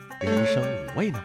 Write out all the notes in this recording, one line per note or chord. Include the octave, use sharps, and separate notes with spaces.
C#5
A3
C#5